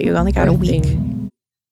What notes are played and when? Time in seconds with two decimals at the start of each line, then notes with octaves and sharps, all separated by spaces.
0.05 A#3
0.18 C2
0.43 C#3 F3 A#3 D4
0.59 B1 C3 D#3 E3
0.76 D#2 A#2 C#3 F3
0.95 G3 G#3 B3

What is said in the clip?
You only got or a week. thing.